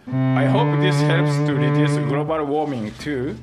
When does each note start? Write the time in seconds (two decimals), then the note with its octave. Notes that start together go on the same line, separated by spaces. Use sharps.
0.10 C3
0.58 D3
1.56 D3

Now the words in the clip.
I hope this helps to reduce global warming too.